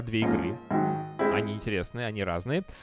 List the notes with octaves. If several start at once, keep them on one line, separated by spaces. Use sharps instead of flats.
G#2 F3 A#3 C#4 F4
G#2 D#3 F#3
G#3 C4 E4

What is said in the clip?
две игры. Они интересные, они разные.